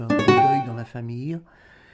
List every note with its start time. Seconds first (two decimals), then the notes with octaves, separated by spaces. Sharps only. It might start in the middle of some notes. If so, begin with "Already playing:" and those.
0.10 D4
0.19 C#5
0.28 F#4
0.37 G5